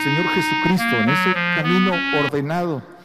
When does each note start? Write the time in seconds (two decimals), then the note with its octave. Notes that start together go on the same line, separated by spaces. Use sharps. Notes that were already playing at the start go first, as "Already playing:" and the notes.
Already playing: D#4
0.78 A#3
1.06 F#3
1.34 F3
1.63 B3
1.91 C#4